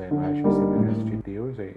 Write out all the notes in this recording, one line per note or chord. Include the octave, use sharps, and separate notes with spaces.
D3
G3 A#3 D#4
A2